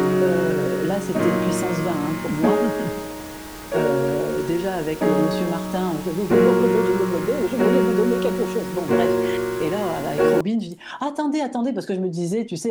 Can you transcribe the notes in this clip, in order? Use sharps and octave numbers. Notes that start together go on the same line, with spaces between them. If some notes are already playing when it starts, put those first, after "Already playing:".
Already playing: C#3 F#3 D#4 F#4
A#2 F#3 D#4
G#3 D#4 G#4 C#5
A#3 F#4 A#4 C#5
F#3 D#4 G#4 C#5
A#2 F#3 A#3 F#4 A#4
F#3 A#3 F#4 A#4 C#5
A#2 A#3 F#4 C#5
D#3 A#3 F#4 A#4 C#5